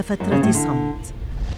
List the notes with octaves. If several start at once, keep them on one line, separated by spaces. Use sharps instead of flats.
F#2
C#3
A2
D3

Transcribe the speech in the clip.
فترة صمت